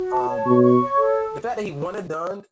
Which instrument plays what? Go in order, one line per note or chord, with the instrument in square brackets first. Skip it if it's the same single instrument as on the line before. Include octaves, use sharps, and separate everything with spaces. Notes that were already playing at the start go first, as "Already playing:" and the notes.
Already playing: [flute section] F#4
A5
C#5
[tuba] B2 [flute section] C#6
[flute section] C#6
C#5
A4